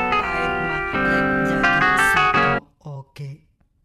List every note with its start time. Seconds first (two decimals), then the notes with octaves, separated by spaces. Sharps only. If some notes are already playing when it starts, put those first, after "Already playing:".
Already playing: F#3 B3 A4
0.12 G#4
0.23 F4 G4
0.93 D3 G3 C4
1.64 F4 G4
1.81 F#4 G#4
1.99 G4 A4
2.16 F#4 G#4
2.34 C#3 F#3 A#3 C#4 F#4 G#4